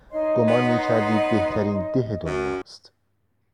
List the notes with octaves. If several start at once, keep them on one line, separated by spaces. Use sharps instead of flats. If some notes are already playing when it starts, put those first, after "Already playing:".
D#4 C#5 D#5 C6
B3
F#2